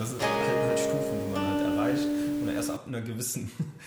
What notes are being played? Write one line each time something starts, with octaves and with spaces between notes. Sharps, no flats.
A#2 C#3 F#3 G#3 D#5 G#5
D4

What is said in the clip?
Das sind halt, halt Stufen, die man halt erreicht und erst ab einer gewissen,